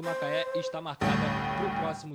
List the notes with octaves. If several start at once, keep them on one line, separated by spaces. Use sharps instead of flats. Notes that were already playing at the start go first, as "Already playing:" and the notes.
C5
A1 D2 G2 G5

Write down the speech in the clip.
e Macaé está marcada para o próximo